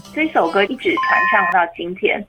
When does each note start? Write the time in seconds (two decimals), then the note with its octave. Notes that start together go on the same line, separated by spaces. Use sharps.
0.97 C6
1.03 A6
1.09 A#6
1.15 D#7